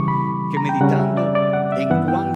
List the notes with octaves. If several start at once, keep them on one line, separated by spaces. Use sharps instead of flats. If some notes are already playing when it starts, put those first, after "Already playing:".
Already playing: C#3 E3 G3 C#6 D6
B5
A#5
G5
C#3 G3 C#4 F#5
E5
D5
D5
F#5
E5
G2 E3 B3 F#5
G5